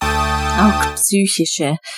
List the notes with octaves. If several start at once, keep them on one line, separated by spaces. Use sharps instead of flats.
D2 A3 G5 A5 D#6